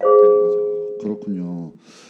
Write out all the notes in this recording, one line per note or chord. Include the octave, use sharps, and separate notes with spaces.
G#4 C5 F5